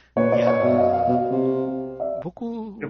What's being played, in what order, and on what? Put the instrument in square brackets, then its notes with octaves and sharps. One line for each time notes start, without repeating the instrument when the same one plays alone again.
[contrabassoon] A#2 [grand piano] B4 C#5
[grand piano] C5 D5
C#5 D#5
[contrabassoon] B2 [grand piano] D5 E5
[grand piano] D#5 F5
D#5 F5
[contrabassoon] B2
C3
[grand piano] D5 E5